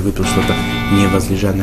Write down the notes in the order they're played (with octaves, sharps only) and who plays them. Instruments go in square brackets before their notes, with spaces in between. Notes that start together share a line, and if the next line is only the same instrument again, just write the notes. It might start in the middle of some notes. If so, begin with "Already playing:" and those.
[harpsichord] A#1 [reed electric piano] A#3 [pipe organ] D4 F#5 D6